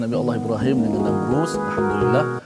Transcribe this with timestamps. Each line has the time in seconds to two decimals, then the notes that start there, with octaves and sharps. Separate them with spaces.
0.13 D#3 B3
0.60 G#3 A#3 C#4
0.78 D#4
0.86 E4
0.93 F#4
1.00 G#4
1.07 D#3 F#4 A#4
1.31 G#4 B4
1.54 G#3 G#4 B4
1.77 F#4 A#4
1.90 G#4
2.01 B2 F#4 A#4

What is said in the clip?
Nabi Allah Ibrahim dengan Namrus. Alhamdulillah.